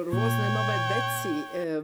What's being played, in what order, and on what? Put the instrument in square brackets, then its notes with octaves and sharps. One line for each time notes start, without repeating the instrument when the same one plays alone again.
[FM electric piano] A#2 [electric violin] C#5 G5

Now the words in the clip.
rôzne nové veci. E,